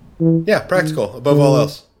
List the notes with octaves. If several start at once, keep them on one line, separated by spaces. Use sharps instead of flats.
E3
D#3
D3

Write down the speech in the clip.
yeah, practical above all else.